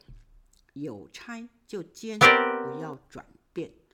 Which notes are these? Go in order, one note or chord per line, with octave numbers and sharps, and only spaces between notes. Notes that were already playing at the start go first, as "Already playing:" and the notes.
B3 C4 G4 A#4 C5 D5